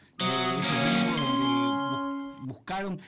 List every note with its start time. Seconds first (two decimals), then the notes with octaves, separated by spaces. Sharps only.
0.21 F#3 C5 E5 D#6
0.63 F#2 D#3 A#3 C#4 C#5
1.19 C#4 C6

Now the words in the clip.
de esos vivos donde bu- buscaron.